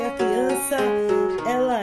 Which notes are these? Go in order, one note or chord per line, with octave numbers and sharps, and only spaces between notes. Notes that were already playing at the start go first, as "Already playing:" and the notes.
Already playing: C#4
F#3
C#4
G#3
F#3
D#3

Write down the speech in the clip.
a criança, ela